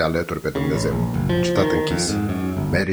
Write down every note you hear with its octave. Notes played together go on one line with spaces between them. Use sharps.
C#3
A1
A#1
F#1
F3
D#3
F2
G#2
F#2
G1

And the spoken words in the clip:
alături pe Dumnezeu. Citat închis. Mary